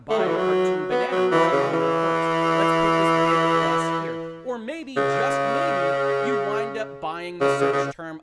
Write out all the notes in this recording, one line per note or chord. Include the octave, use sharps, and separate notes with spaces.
A3
F#3
E3
F#3
B3
F#3
E3
C#3
E3
C#3
C#3
C#3
C#3